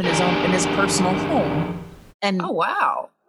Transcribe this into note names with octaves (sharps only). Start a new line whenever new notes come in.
F2 D#3 D4 G4 G#4 A#4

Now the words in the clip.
in his own in his personal home. And Oh wow!